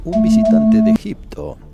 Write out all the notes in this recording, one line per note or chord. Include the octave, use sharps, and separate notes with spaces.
A3
A3